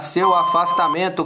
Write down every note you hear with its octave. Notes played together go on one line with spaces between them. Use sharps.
C6
C6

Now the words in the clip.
seu afastamento